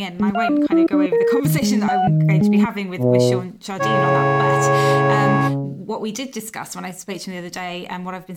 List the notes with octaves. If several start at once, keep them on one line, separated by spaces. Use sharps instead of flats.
G#3
F5
D4
E4
D4
A#4
D#3
G#3
F#5
D#3
G#3
B2
A2 C#3 C#5